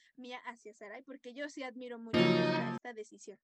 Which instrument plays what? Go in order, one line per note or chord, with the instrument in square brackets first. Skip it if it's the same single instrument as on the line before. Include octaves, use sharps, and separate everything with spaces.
[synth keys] C#3 A#3 [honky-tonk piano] F3 F#3 [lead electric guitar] D#4